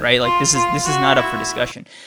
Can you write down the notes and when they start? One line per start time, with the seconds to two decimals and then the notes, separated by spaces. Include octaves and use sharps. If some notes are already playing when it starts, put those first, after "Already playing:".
0.23 F4
0.54 F4
0.85 F#4
1.16 E4